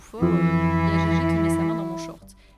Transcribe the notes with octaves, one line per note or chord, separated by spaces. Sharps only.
F2 E3 E4